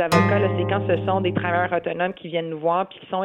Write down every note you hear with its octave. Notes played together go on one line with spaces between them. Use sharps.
G#2 F3 G3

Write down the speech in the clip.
avocats, c'est quand ce sont des travailleurs autonomes qui viennent nous voir puis qui sont